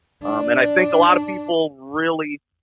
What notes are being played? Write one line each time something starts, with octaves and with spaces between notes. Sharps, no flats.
D4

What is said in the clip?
Um, and I think a lot of people really,